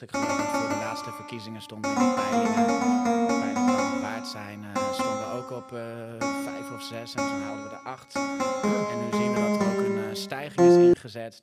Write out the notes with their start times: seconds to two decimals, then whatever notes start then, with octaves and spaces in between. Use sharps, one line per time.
0.14 C#4
0.22 D4
0.29 C#4
0.39 D4
0.54 C#4
0.71 D4
1.84 C#4
1.97 B3
2.00 C4
2.17 C4
2.33 A#3
2.45 A3
2.57 A#3
2.69 C#4
2.82 B3
3.06 A#3
3.29 C#4
3.56 B3
3.68 C4
3.78 C#4
4.76 C4
4.99 C4
6.21 C#4
7.18 C#4
8.16 C#4
8.40 C4
8.64 G#3
9.13 G#3
9.36 G#3
9.61 G3
10.58 F3